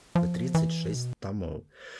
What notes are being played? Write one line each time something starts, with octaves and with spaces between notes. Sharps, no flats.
F3
E3
B2